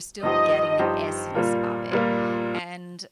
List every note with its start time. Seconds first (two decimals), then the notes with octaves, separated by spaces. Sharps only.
0.22 G2 F3 D#4 G4 C5 D#5
0.79 G2 F3 D#4 G4 C5
1.35 A#2 G3 A#3 F4
1.91 A#2 G3 A#3 F4